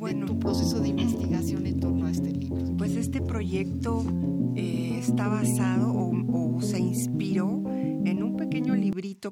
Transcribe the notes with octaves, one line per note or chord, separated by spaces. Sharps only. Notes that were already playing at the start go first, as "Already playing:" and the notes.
Already playing: E3
C#3
F#1
F2
E3
C#3
F#1
F2
E3
C#3
F1
F2
F3
C#3
F1
F2
F3
C#3
F1
F2
F3
C#3
F1
F2
F3
C#3
B2
G#3
B2
B3
B2
G#3
B2
B3
B2
G#3
B2
B3
B2
G#3
B2
B3
D#3
G3
D#4
C4
D#3
G3
D#4
C4
D#3
G3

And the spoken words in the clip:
tu proceso de investigación en torno a este libro. Pues este proyecto eh, está basado o, o, se inspiró en un pequeño librito